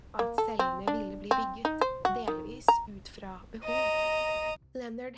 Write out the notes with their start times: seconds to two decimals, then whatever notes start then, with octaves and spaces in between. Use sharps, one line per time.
0.19 A#3
0.38 A4
0.59 C4
0.87 D4
1.31 C4
1.65 D#4
1.81 C5
2.05 F#4
2.28 D#3
2.68 A#5
3.65 D#5 A#5